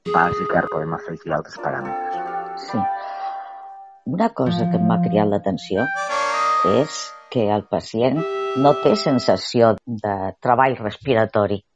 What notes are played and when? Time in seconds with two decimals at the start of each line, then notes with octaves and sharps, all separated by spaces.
0.06 G#4
1.57 A#3 D4 F4
1.81 C4 A4
2.13 F3 F#4
2.26 G4 F5
2.68 D5 G5 B5
4.46 F3
5.77 G5
5.96 D5
6.09 A#3 D4 C#5
6.33 D#5
8.14 G4 E5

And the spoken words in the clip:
bàsica podem afegir altres paràmetres. Sí. Una cosa que m'ha criat l'atenció és que el pacient no té sensació de treball respiratori.